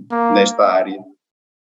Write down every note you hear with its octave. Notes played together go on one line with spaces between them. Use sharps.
A#3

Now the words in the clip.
nesta área.